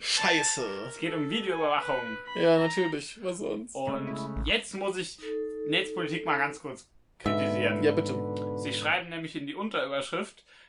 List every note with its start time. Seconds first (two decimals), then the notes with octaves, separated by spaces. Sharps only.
0.18 A5
0.57 A#4
1.05 A4
1.50 G#5
1.79 B4
2.27 B5
2.58 A#5
3.87 C#3 G#3 A3
4.07 E4
4.36 A1
5.18 D#4 A4
7.26 G#2 B2 D3 B4 E5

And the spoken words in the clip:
Scheiße. Es geht um Videoüberwachung. Ja, natürlich. Was sonst? Und jetzt muss ich Netzpolitik mal ganz kurz kritisieren. Ja, bitte. Sie schreiben nämlich in die Unterüberschrift,